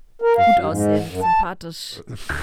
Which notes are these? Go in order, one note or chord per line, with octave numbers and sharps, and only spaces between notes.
A#4
F5
G#2
F#2
A5